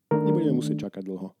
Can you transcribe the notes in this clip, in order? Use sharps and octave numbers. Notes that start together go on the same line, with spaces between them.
D#3 A3 D4 A#4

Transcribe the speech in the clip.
Nebudeme musieť čakať dlho.